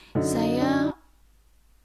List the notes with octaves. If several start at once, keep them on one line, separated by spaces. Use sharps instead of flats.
F#2 D3 D#4
D#4
D4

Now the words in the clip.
Saya